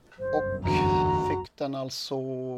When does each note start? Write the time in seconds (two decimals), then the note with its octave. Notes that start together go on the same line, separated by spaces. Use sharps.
0.19 G1 C2 F#2 C5
0.65 E2 D3 F#4 A#5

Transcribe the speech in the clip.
och fick den alltså